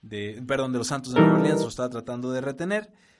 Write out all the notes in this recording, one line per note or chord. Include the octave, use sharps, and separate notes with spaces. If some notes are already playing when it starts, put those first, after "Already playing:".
E3 G3 D#4 A4 A#4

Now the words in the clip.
perdón, de los Santos de Nueva Orleans lo estaba tratando de retener.